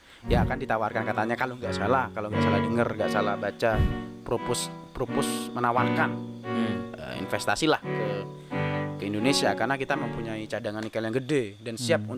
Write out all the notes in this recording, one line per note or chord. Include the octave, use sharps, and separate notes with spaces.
A#2 F#3 A#3
A#2 G3 B3 F#4
F#2 C#3 F#3
G2 D3 A#3 C#4 E4
E3 A#3 C#4 F#4
A#2 F#3 A#3 D4 F#4
E3 G3 B3 E4
B2 A#3 D4 F#4
A#2 F#3 B3 D4
A#2 A#3 C#4 F#4
B2 G3 B3 E4
D3 F#3 B3 E4
G2 D3 G3 B3 D4
B2 F#3 C#4
D3 F#3 A#3 C#4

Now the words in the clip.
Ya kan ditawarkan katanya kalau nggak salah, kalau nggak salah dengar, nggak salah baca, propose propose menawarkan Hmm. eh, investasi lah ke ke Indonesia karena kita mempunyai cadangan nikel yang gede dan siap Hmm.